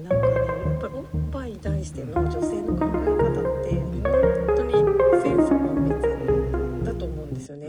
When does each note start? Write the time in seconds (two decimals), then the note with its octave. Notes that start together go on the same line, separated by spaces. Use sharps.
0.11 C2 A#2 F3 C#5
0.23 C5
0.36 C5
0.49 C5
0.62 D#2 D#3
1.14 D#2 D#3
1.65 D#2 D#3
2.16 D#2 D#3 F4
2.42 D#4
2.68 C#2 C#3 F3 D#4
2.81 D#4
2.94 F4
3.07 G#4
3.19 C#2 C#3 F3 A#4
3.45 C5
3.71 C#2 C#3 F3
4.05 C#5
4.14 C5
4.23 C#2 C#3 F3 A#4
4.48 G#4
4.74 C2 C3 D#3 G#4
4.87 G4
5.00 C5
5.13 F4
5.26 C2 C3 D#3 C#4
5.38 D#4
5.51 C#4
5.65 C#4
5.77 C2 C3 D#3 C#4
5.90 G#4
6.04 A#4
6.28 C2 C3 D#3 G#4
6.54 F4
6.80 C2 C3 F3
7.32 C3